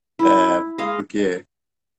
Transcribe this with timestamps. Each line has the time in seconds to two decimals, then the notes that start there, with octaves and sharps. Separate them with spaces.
0.19 E4
0.78 G#3 D#5 F5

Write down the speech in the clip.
é, porque